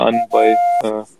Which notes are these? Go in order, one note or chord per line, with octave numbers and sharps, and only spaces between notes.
F5
F5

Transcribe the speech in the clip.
mhm. an bei äh,